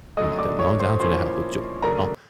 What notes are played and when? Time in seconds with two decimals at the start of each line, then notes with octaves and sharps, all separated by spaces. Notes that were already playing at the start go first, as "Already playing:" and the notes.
0.17 F#2 D3 F#3 A3 D#5 D#6
0.38 D5 D6
0.59 C#5 C#6
0.79 C5 C6
1.00 A#2 F3 A#3 C#4 E4 C5 C6
1.82 D#2 C#3 F#3 A3 D4 A#4 A#5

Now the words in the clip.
嗯对，然后加上昨天还有喝酒，好，